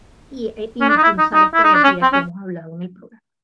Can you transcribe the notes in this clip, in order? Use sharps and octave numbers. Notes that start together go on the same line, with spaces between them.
C#4
D4
D#4
E4
D#4
D#4
E4
D#4
D4
C#4
C4
C#4